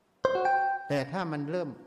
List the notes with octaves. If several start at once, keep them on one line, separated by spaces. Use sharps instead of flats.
C5
F#4
G5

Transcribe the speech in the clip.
แต่ถ้ามันเริ่ม